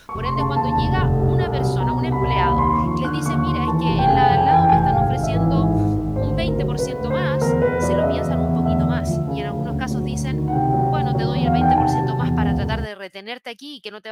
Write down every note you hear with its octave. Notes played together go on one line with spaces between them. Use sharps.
C#6
F1
C6
C#3
A5
D#2 A5
F1
F1
C2
C2
F#3
B2 A#5
C2
B5
C2
A#5
D#2 B5
C6
D#2
C#6
F3
D3 F#6
D#2 C#6
D#2 C6
E3 A5
F1
G5
C#3 G#5
G5
G#5
F2 G5
G#5
G5
E3 G#5
G5
F1 G#5
G5
G#1 F5
G#1
E5
E3
G#2
G#1
G#1
D2 C5
D2
A#4
F#3
C#3 B4
D2
C5
D2
E2 A#4
E2 B4
F#3 D5
D#5
C#3 E5
E2
E2
D2 E5
D2
F3
C#3
D2
D2
F#3
D2
D#3
F#5
C3 G5
F#3
D2
F#3
E2
F5
F#5
D#3 G5
G#5
C3 A5
F#3
E2
C#2
C#2